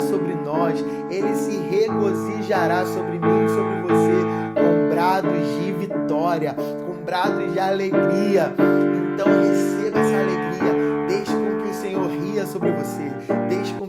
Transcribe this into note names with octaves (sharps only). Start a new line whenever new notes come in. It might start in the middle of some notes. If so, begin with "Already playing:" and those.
Already playing: D3 A3 C#4
D3 A3 C#4
D3 A3 C#4
A2 E3 A3
A2 E3 A3
A2 E3 A3
A2 E3 A3
D3 A3 D4
D3 A3 D4
D3 A3 D4
D3 A3 D4
D3 G3 D4 F4
D3 G3 D4 F4
D3 G3 D4 F4
D3 G3 D4 F4
D2 D3 A3
D2 D3 A3
D2 D3 A3
D2 D3 A3
A#2 G3 D4 G4
A#2 G3 D4 G4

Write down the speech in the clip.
sobre nós, ele se regozijará sobre mim e sobre você com brados de vitória, com brados de alegria. Então receba essa alegria, deixe com que o Senhor ria sobre você, deixe com